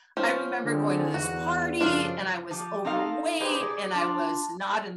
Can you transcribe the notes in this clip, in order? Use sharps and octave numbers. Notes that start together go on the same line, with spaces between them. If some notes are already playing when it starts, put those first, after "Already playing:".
F3 C#4
D3 C4 G#4
E2 F#4
F#2 C#3 F3 D4 F4
F3 G4
C4 D#4 A4 F5
D#4 G4 G#4 B4 C5 D5
G#4 D5
D4 F4